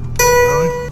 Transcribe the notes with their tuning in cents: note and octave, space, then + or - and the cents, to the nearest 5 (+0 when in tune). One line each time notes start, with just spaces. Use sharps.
B4 -20